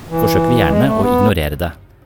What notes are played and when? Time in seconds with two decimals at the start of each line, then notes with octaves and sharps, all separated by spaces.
0.09 E3
0.69 G#3
0.85 A3
1.00 B3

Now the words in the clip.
forsøker vi gjerne å ignorere det.